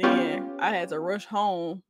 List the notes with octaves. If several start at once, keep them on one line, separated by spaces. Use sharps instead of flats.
B3 C#4 F4 G4